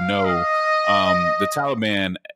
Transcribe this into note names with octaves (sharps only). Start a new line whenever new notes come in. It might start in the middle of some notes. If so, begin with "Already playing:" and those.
Already playing: F5
D#5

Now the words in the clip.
know, um, the Taliban